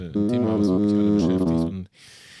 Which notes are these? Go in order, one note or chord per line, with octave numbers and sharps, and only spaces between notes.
G#2
B2
A2
G#2
F#2
G#2
E2
F#2
F#2
E2